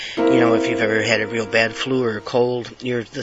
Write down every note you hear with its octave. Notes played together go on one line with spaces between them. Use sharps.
A#3 C4 E4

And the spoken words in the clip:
you know, if you've ever had a real bad flu or a cold, you're the